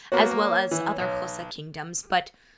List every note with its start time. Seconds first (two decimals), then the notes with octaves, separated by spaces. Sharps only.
0.12 A#3 B3 F#4 C#5
0.31 A#3
0.71 E3
0.99 B1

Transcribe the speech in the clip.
as well as other Hausa kingdoms, but